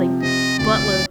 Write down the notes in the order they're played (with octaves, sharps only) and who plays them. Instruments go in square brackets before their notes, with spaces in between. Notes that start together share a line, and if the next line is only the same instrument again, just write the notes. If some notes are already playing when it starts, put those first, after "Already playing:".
Already playing: [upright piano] C3 F3
[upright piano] C3 [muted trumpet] D#5
[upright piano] D2 [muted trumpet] D5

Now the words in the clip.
a buttload